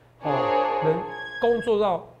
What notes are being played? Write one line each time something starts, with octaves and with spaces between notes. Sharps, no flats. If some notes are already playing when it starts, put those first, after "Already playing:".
D4 F4 G#4 A#4 C5 C#5
G#6